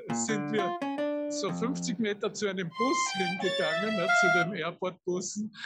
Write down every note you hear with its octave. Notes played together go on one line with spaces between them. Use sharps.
A#2
D3
F4
C#4
D4
F2
C6
G5
C#5 A6
E5
F5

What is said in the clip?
sind wir so 50 Meter zu einem Bus hingegangen, ne, zu den Airport-Bussen,